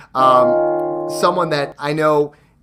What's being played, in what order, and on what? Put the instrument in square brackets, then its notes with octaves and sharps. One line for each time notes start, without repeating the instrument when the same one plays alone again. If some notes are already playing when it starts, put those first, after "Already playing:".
[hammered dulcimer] D#3 C#4 F4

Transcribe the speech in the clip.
Um, someone that I know